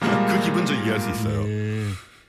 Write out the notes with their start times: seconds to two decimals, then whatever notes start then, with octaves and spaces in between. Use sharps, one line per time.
0.01 A#2 F3 G3 G#3 A#3 A#4